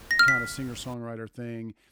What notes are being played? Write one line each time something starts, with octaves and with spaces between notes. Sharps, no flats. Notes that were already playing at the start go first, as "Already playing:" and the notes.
A#6
F6
B6